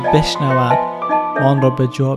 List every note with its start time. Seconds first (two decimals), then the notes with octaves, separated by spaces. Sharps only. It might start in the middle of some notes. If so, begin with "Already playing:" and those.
0.04 D5 D#5 F5 G#5 A5
0.50 C5 E5 G5 C6
0.70 B4 D#5 E5 G#5 A5 C6
1.09 D#4 D#5 A5
1.35 D4 A4 C#5 E5
1.58 D#4 C6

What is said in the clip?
بشنوند و آن را به جا